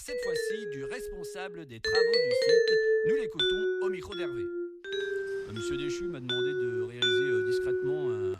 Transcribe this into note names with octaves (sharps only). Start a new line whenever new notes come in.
B4
A#4
A4
G#4
A4
A#4
B4
C5
A#4
A4
A4
F#4
F4
G4
G#4
G4
F4
F#4
F#4